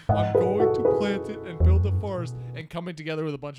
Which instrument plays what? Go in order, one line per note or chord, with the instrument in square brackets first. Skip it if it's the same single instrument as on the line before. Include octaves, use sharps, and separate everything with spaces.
[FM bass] G#2 [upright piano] D#5 F#5
[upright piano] G#4 B4
F#4 A4
G#4 B4
[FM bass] E2
F#2
G#2
B2